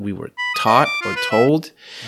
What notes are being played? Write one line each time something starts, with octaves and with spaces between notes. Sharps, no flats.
B5
D#6
D#5
D6
F4
B4
E5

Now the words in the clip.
we were taught or told.